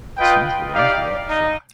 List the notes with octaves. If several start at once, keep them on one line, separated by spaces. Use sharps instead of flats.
F4 B4 D#5 G5
D#4 G4 D5 F5
D#4